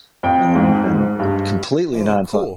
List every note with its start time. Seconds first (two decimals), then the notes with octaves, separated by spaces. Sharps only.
0.23 F2 G5
0.55 G#2
0.87 G#2
1.20 G2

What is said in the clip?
And I'm and completely oh, non cool.